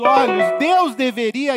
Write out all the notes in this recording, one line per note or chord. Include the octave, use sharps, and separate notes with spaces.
D5
B4
F#4
E5